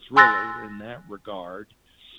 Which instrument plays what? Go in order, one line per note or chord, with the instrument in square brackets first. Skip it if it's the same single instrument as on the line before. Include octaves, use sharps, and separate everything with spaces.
[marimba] G#5 C6 E6 F#6 A6 A#6